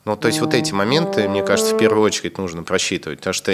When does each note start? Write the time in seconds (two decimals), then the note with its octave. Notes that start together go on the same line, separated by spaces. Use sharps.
0.22 D#3
0.91 G3
1.52 A3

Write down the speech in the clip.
Ну, то есть вот эти моменты, мне кажется, в первую очередь нужно просчитывать, потому что